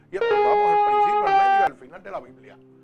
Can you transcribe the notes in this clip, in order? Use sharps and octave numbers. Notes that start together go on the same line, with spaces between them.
A#4
G#4
G4